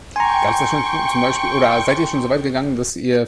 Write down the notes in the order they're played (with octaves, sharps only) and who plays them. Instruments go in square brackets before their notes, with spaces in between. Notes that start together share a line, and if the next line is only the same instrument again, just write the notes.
[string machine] G5 C#6 [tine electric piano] G#5 A#5 [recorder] C6